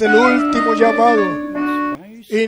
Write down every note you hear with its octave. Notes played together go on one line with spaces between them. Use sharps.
D4 F#5
F5
D4
E5
D#4
D4 D#5
C#4 D5
D4 D5
C#5
D4 F#4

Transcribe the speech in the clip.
el último llamado y